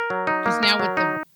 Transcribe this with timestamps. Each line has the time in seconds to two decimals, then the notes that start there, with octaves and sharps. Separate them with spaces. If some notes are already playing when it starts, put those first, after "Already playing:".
Already playing: A#4
0.10 F#3
0.27 D#4
0.46 A#3
0.63 A#4
0.79 F#3
0.97 D#4